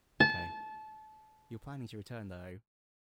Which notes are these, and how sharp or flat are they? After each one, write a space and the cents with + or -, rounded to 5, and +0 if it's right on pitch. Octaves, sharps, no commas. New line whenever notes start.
A5 -25